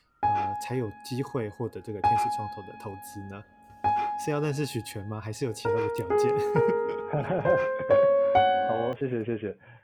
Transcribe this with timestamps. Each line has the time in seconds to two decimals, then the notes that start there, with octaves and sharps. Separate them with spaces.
0.23 G#5
2.04 G#5
3.84 G#5
5.65 A#4
6.10 G#4
6.56 A#4
7.45 C5
7.90 C#5
8.35 F#5